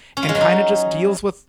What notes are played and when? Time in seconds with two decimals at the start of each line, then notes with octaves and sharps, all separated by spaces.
0.17 C#4
0.23 F4
0.29 G#3
0.35 F#3
0.41 D#4